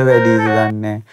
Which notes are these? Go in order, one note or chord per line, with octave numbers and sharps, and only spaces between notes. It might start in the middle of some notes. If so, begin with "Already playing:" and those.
Already playing: C5
A#4
A4
F#4 C#5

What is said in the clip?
වැඩිද දන්නේ